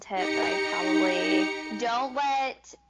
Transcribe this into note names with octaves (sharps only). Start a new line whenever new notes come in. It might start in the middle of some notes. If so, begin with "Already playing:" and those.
D#4 G4 A#5 C#7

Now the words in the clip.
tip that I probably don't let